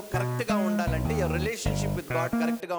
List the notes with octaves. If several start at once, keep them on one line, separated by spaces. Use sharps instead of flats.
B2
G#3
B1
D#2
G1
B2
A#3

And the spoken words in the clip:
కరెక్ట్గా ఉండాలంటే యర్ రిలేషన్షిప్ విత్ గాడ్ కరెక్ట్గా